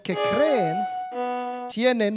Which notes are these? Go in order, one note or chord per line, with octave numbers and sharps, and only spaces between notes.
G#4 D5
F#5
B3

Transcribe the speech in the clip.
que creen tienen